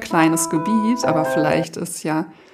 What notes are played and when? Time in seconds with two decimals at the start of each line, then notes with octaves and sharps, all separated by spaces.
0.11 E4
0.56 B4
1.03 C3
1.25 C5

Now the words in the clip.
kleines Gebiet, aber vielleicht ist ja